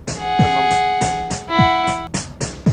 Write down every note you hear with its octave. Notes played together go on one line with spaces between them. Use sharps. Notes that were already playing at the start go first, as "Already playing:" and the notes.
G#4 F#5
E4 F#5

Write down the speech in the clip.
Perdón.